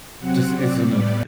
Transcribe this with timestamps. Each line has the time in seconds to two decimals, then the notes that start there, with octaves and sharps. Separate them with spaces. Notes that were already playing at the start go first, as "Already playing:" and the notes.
0.20 C3 F#3 C4 F#5
0.54 D5
0.88 A2 G3 B3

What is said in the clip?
Das ist so eine,